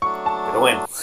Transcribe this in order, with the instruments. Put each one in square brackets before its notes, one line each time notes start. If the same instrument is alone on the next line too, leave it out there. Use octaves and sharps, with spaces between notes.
[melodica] F#3 A3 D4 [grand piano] C#6
[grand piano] A5